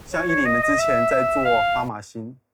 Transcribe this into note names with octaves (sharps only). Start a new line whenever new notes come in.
C#5
C#5
D#5
D#5
E5
E5
F5